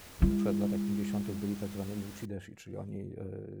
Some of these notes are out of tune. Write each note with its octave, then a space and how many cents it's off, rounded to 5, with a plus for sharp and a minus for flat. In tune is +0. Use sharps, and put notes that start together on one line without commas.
G#3 -45 E4 +35